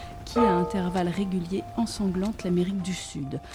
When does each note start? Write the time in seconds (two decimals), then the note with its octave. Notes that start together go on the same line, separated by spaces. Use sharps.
0.36 A#4 D5 E5 F#5 A5 D#6